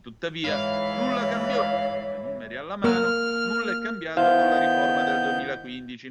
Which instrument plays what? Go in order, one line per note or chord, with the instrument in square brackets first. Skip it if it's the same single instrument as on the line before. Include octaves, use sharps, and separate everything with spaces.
[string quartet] G#2 E3 E4 [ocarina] C#5 [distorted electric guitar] F5 [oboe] B5
[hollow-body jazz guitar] A#3 [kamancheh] F6
[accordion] D#3 B3 G6 [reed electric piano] E4 C5 F5